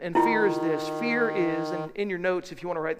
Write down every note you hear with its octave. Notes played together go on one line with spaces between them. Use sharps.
D#3 E4 F4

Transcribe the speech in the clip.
And fear is this fear is, and in your notes, if you want to write